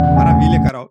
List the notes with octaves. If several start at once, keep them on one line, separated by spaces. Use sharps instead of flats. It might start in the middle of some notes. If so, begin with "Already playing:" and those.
Already playing: E1 C#3 E3 D5 F#5
D2 G#5